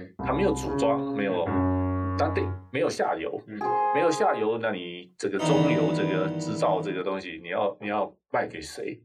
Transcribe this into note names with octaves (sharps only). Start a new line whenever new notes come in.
C2
C#3
F#2
G#4 C5
G2 D#3 E3 B3 D#4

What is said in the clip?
他没有组装，没有。嗯 Nothing 没有下游，嗯，没有下游，那你这个中游这个制造这个东西，你要你要卖给谁？